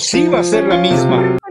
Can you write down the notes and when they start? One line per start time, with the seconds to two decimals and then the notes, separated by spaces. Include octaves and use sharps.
0.14 F3
0.33 F3
0.52 C#4
0.70 F4
0.91 C3
1.09 F#3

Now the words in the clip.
sí va a ser la misma.